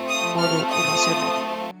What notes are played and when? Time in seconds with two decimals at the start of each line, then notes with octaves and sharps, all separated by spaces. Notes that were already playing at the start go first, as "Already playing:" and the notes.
Already playing: A3 C4 F4
0.08 D#6
0.39 F6
0.69 D#6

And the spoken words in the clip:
modo irracional.